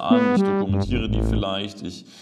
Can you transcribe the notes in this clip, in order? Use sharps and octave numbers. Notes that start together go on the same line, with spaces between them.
B3
G3
G2
F#1
A1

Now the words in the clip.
an, ich dokumentiere die vielleicht, ich,